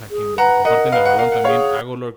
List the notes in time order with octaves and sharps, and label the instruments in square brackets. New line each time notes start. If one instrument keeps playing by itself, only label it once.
[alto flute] G#4
[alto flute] B4 [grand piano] F#5 A#5
[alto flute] A#4 [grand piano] D#5 F#5
[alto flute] B4 [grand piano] F5
[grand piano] F#5
[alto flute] A#4 [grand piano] F5
[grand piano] F#5
[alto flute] G#4 [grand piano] C#5 F5